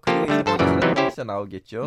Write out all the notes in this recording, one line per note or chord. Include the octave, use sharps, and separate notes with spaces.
F3 A#3 F4 G4 A4
D3 G3 A3
G2 A4 C5 A5
F#2 A#2 C#3 E3 D5
C3 E3 F#3 B3 C4 D#4
C#4 E4 G4 C5